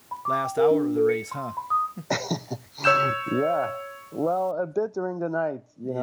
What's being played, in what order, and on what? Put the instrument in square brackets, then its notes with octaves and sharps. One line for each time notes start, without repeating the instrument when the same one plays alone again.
[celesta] B5
D6
G5
A#4
D4
A4
C#7
C6
B5
D#6
[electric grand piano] C#5 E6 G6 E7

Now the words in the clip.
last hour of the race, huh? Yeah, well, a bit during the night, you Yeah.